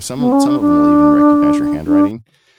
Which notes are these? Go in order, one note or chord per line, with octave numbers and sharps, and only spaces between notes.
B3
C#4
D4
D4
D4